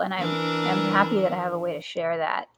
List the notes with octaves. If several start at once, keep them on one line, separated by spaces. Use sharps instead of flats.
E3 D4 A#4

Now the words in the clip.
And I am happy that I have a way to share that.